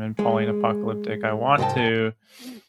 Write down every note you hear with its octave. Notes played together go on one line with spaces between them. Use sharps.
G#3
C2 G#2 D#5 G5 A5